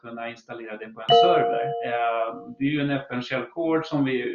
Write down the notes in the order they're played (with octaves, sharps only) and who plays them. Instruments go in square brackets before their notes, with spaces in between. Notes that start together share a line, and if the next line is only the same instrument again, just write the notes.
[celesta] A#4 F5 F#7